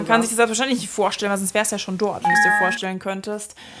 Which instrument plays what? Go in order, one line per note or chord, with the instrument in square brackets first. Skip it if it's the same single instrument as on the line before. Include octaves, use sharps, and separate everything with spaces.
[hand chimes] G#5
A#6
G#6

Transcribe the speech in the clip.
Man kann sich das selbstverständlich nicht vorstellen, weil sonst wärst du ja schon dort, wenn genau. du es dir vorstellen könntest.